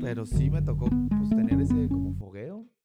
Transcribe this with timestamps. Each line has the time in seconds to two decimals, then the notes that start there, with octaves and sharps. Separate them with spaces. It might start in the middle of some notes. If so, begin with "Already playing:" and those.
Already playing: B3
0.31 G#1 F#2 D3
0.86 A3
0.91 B3
1.11 G#3
1.31 A3
1.44 B3
1.51 F#1 F#2 D3 C#4
1.70 B3
1.91 C#4